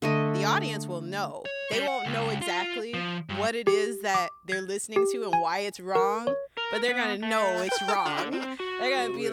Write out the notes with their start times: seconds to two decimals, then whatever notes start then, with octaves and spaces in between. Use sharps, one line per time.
0.02 D3 A3 D#5
1.46 C#5
1.73 G3
1.88 F#5
2.05 C#2
2.42 F4
2.94 F3
3.29 G2
3.67 G4
4.14 D6
4.52 G#6
4.96 G4
5.33 G#5
5.95 A#4
6.27 C#5
6.57 A#4
6.88 B3
7.23 A3
7.69 G5
8.06 D3
8.34 C4
8.60 F#4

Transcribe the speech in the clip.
the audience will know. They won't know exactly what it is that they're listening to and why it's wrong, but they're to know it's wrong. they're going They be will.